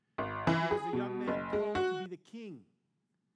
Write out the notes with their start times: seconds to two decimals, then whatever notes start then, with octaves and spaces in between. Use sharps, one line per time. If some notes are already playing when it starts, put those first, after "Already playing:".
0.18 G#1
0.47 E3
0.71 G#4
0.93 B2
1.28 F#1
1.53 G#3
1.75 F#4